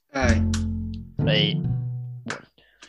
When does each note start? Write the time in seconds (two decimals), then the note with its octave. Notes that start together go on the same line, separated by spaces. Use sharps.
0.22 F1 F2 A3
1.19 D3 D#3 F3 B3
1.64 B2